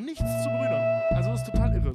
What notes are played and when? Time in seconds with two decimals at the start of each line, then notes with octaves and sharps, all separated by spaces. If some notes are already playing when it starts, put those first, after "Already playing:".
0.20 A#2 E5
1.11 B1
1.54 D1 A1